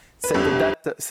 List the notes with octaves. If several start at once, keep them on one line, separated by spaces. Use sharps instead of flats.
B4
G1 F2 D3 G3 A4